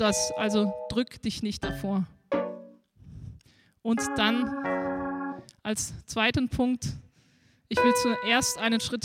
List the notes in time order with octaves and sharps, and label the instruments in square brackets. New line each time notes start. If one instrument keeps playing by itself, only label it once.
[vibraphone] B4 D#5 G#5 A5
[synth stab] G1 C#3 G4 E5 G6 A6
F#3 A#3 D4 A4 B4 C#5
[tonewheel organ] C#4 [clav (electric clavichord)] G#4
[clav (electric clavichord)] F#3 A#4 E5
[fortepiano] B4